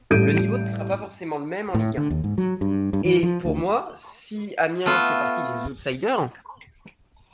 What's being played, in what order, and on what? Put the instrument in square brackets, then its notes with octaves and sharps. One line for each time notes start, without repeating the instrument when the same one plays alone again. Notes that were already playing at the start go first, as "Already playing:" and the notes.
[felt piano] A1 G3 A4 G6 D7 D#7
[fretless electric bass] A2
D3
D#2
G#2
F#3
G2
G2
E3
F3
D2
[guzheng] A3 B3 F4